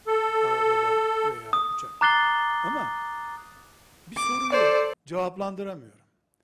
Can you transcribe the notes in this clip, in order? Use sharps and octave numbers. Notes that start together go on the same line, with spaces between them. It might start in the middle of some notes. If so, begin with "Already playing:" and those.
A4
D#6
A#5 D6 F#6 A6 C7 G7
D6
A4 C5 D5